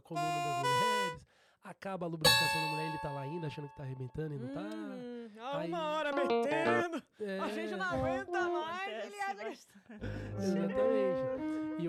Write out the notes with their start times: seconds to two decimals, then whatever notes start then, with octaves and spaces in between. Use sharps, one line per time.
0.16 F4
0.63 B4
2.25 C#5 A5
6.12 C#4 F4
6.30 A#3
6.51 D3 A5
6.65 A#2 D4 A4
7.91 C4
8.29 F4
10.00 G#1
10.33 G3
10.74 C4
11.39 D#4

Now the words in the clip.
coluna das mulheres, acaba a lubrificação da mulher, ele tá lá ainda achando que tá arrebentando e não tá. Hum, há Aí- uma hora metendo, É. a gente não aguenta mais, Acontece ele acha que... Exatamente. E